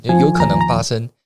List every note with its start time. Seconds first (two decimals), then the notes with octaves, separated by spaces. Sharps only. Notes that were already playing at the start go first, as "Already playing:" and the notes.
0.09 F3 G#5
0.40 D#2 A#5
0.61 A#5